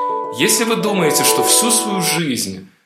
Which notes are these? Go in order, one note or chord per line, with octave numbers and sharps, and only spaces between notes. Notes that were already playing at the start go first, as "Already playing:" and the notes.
Already playing: D4 B4
A3
A3
A3
A3
A3
E5
E4 A4 D5
A3 F#4 B4
A3 F#4
A4
E4 F#4 B4
E4 B4 E5
A3
E4
E4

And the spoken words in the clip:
Если вы думаете, что всю свою жизнь